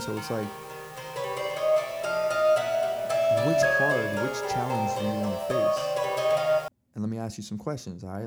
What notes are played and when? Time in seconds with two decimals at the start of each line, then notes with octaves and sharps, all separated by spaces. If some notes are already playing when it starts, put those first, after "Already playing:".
Already playing: A#4 C5
0.17 D#3
0.43 G3
0.70 D#3
0.97 D#3 A#4 C5
1.16 B4 C#5
1.24 G3
1.37 C5 D5
1.50 D#3
1.56 C#5 D#5
1.76 A#2 D5 E5
2.04 F3 D#5 F5
2.30 A#2 D#5 F5
2.56 A#2 E5 F#5
2.83 G3
3.10 A#2 D5 E5
3.37 C#3 D5 E5
3.63 F#3 C#5 D#5
3.90 C#3 C5 D5
4.17 B2 G#4 A#4
4.43 G3 G4 A4
4.70 B2 A#4 C5
4.96 D#3 C5 D5
5.23 F#3 D5 E5
5.50 D#3 C#5 D#5
5.76 D#3 C5 D5
5.96 B4 C#5
6.04 G3
6.17 C#5 D#5
6.30 D#3
6.37 D#5 F5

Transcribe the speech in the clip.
So it's like, which hard, which challenge do you want to face? And let me ask you some questions, all right?